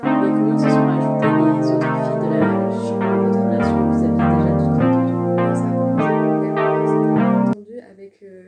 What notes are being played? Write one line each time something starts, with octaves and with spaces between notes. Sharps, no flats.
D3 A3 C4 D#4
D3 A3 C4 D#4
C3 D#3 A3 D#4
C3 D#3 A3 D#4
A2 G3 A#3
A2 G3 A#3
F2 D#3 G3 A#3
F2 D#3 G3 A#3
A#2 F3 C4
A#2 F3 C4
D#3 A3 D#4 G4
D#3 A3 D#4 G4
C3 G3 A#3